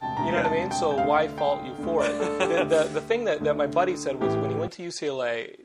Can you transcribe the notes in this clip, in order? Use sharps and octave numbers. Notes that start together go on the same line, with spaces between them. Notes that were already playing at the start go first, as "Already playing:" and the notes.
Already playing: E1 D2 C3 G5 A5
E1 D2 C3 A#5
A5
G5
G5
D2 D3 F5
G5
D2 D3
D5
A4
G4
D2 D3
D2 D3
A1 A2 E3 G4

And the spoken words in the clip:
You know what I mean? So why fault you for it? the, the the thing that, that my buddy said was when he went to UCLA,